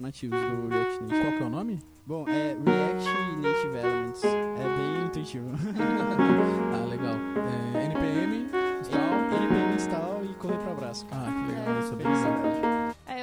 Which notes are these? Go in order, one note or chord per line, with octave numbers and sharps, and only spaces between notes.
F#4
F#4
D#4
D#4
F#3 A#4
C#5
A#4
F#4
G#3 G#4
F#4
A#3 D#4
A#3
F#3 C#4
F#3
G#3
A#3
C#4
G#3
D#4
C#4
D#4
F#4
C#4 D#4
A#3
G#3 D#4
F#3
G#3
C#4
A#3
A#3 C#4
D#4
D#4
A#3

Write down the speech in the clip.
nativos do React Native. Qual que é o nome? Bom, é React Native Elements. É bem intuitivo. ah, legal. É, NPM, install. E, NPM install e correr para abraço. Cara. Ah, que legal, é. isso é bem legal. É,